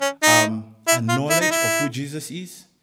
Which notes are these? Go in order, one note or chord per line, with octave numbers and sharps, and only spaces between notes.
C#4
D#4
E4
F4
E4
D#4
E4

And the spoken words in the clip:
um, a knowledge of who Jesus is,